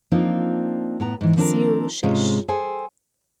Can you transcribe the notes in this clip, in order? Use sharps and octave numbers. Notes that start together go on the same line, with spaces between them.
F3 A#3 C4 D4 D#4 F4
A2 B3 A#5
G#2 E3
D#3 F3 C4 D4 A4 A#4
G#2 C3 G#3 C#4 F4
G#4 A4 C5 G5 G#5